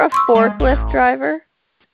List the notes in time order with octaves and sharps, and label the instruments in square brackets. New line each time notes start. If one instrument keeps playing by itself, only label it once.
[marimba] C6 C#6 E6
[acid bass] G#3
A1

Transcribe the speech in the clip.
a forklift driver.